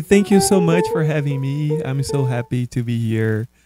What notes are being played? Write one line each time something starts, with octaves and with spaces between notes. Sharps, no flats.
F#4
G4
G#4
A4
A#4
B4
A#4
A4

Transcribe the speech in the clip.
Thank you so much for having me. I'm so happy to be here.